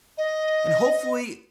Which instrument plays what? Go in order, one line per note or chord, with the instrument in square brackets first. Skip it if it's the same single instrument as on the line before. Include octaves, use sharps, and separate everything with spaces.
[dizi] D#5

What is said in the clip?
and hopefully,